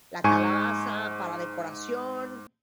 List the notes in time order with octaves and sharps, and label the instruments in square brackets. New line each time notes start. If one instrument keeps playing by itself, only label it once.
[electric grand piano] G#2 G#5 C#6 D#7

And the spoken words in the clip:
la calabaza para decoración,